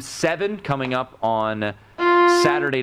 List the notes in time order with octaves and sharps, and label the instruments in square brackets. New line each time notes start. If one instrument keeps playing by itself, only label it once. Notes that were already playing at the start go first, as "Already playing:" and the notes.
[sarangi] F4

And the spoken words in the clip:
seven coming up on Saturday